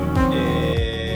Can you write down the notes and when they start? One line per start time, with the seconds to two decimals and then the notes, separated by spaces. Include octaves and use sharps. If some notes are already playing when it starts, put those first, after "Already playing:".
Already playing: F2 D#3 F#3 C#4
0.16 C4